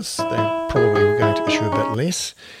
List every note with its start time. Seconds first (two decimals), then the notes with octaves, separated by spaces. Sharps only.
0.19 E4
0.38 E4
0.76 G#4
0.95 G#4
1.22 E4
1.47 D#4
1.72 C#4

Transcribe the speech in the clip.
They probably were going to issue a bit less.